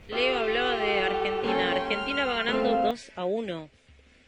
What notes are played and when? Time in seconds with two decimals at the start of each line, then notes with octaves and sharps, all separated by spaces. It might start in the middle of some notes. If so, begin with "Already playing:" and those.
0.12 F4 G4 A4 D#5
0.95 G3 F#4
1.44 A#3 C#4 A4 G5 C6
1.90 F6
2.49 A#2 C#3 F3 A3 C4